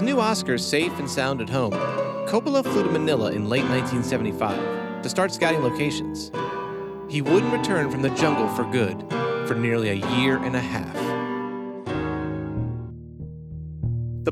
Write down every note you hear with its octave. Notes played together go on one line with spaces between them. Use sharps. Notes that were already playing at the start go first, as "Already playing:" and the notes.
Already playing: F2 D3 F#3 D5
F2 C#3 E3
C3 E3 G#3 D5
C#5
C5
C#5
F#2 D#3 G3 C4 C5
F2 C3 E3 G3 B3 C5
A2 F#3 A#3 D4
D#2 D#3 G#3 B4
C#2 C#3 E3 G3 B4
E2 C3 D#3 G3 B3 A4
F#4
G#2 E3 G#3 B3 D4 G4
C3 E3 G3 A#3
E2 C#3 F#3 A3 C4
B2 G3 A#3 D4
G#2 D#3 G#3 C#4 F#4